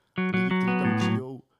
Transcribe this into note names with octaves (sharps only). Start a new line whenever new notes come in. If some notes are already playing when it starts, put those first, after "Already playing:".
F#3
F#3
F#3
B3
A2
F#3